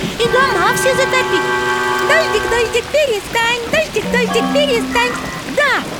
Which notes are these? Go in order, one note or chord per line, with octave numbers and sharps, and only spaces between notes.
B2 G4
F#3 B4 D5
F5 G5 C#6 D6 G#6 G7
C4
C4
D6 D#6 F6 A#6 B6
C6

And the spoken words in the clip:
И дома все затопить. Дождик, дождик, перестань. Дождик, дождик, перестань. Да,